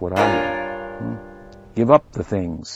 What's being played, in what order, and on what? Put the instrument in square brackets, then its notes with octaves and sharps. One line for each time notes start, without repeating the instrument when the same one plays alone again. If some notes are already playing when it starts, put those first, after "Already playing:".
[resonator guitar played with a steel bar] G2 D4 F4 A#4 C#5 G#5